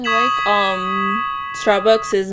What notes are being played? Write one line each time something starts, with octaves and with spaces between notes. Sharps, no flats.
C#6 D#6 G#6 B6 E7 F#7